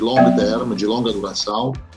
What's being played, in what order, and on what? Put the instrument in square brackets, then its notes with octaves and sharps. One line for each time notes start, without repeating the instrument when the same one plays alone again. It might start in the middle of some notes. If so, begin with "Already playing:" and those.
[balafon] F#3 B3 C4 E5